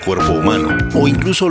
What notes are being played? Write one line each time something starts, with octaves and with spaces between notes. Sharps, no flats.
D#2 D#6
D#3 A#3
A#1 F#6
A#2 F3 C4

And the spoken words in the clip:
cuerpo humano. O incluso